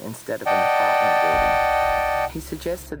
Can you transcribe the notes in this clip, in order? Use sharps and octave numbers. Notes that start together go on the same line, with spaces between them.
D5 D#5 F#5 G5 A5